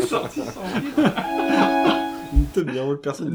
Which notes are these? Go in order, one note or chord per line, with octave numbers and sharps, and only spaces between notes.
C#4 E4 F#5 G#5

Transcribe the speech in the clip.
sortie sans Une top bien rouge, personne.